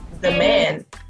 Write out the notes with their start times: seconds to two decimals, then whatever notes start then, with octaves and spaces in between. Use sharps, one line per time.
0.25 D3 C#4
0.42 A#3